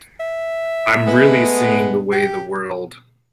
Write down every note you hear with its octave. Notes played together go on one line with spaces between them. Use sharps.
E5
G#3 A3 B3
G4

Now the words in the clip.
I'm really seeing the way the world,